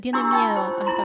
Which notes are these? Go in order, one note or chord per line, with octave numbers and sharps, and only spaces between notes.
D4 E4 F#4 G4 E6
D#4 F4 G5 C#6
C5
E4 F4 A#5 C6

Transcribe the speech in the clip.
tiene miedo a esta